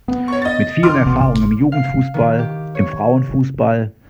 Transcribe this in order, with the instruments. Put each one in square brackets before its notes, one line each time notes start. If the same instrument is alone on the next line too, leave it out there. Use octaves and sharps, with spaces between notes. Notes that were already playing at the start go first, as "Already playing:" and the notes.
[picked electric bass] B3
[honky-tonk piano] C#5 C#6
D#5 A6
[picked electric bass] D#3 [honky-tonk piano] C6 D6 F6
[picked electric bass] A#1 B2 B3
G1
[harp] F5
D#3
G4
C#5